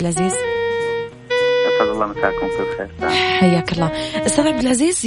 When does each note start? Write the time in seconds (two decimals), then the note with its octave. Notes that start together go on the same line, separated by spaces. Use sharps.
0.16 F#4
0.33 B4
0.44 A#4
1.30 B4
2.16 A#4
3.01 F#4
3.77 C#4
3.86 D#4
4.14 D#4
4.37 E4
4.43 D#4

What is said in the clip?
العزيز أسعد الله مساكم كل خير حياك الله. أستاذ عبد العزيز